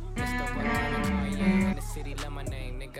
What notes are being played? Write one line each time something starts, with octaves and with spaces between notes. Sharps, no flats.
B3
D3 A#3
G3
F#3 G3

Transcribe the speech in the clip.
Mister, what kind of car you in? In the city, love my name, nigga.